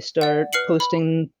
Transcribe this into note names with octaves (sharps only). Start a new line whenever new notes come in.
D5 F#5
B4 F6 C7 C#7 F#7
B5